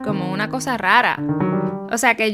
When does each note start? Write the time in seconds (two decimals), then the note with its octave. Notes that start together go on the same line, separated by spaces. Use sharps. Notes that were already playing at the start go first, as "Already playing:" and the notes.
Already playing: C4
0.08 D#3
1.17 D3
1.29 D#3
1.40 F#3
1.52 G3